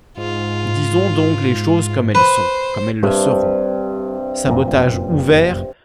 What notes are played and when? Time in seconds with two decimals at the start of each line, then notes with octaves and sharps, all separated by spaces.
0.18 G#2 F4
2.15 B4 C5
3.03 G2 C3 G3
4.47 F1 F#2 A#2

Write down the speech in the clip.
Disons donc les choses comme elles sont, comme elles le seront. Sabotage ouvert